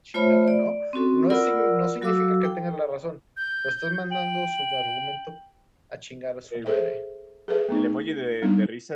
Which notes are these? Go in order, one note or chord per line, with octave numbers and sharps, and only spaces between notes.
A3 F4 C5 C#5 E5 B5
D5
C4 C#4 F#4 A4
F4 A#4 D5 F#5 B5 E6
F#3 F#4 A4 F5 D6 E6
A4 G5
G6
G5 F#7
G#4 A4 C5 E5
G#4 A4 B4 E5
A3 B3 D#4
G3 B3 D4 D#4